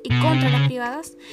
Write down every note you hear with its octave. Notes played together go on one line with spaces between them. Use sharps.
B2
C3
C#3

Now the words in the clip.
y contra las privadas,